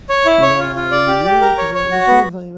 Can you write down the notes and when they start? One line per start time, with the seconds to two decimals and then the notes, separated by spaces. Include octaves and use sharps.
0.09 C#5
0.25 E4
0.42 C#5
0.59 F4
0.75 F4
0.91 D5
1.07 G4
1.25 G4
1.41 A#4
1.58 C#5
1.74 C#5
1.91 F#4
2.07 B3